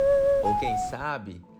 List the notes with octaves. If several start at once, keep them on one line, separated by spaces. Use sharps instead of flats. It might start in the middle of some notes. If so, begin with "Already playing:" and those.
Already playing: C#5
G#5
G#5
F#5